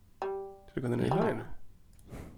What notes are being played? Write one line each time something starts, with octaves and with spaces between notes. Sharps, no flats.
G3
G3
A3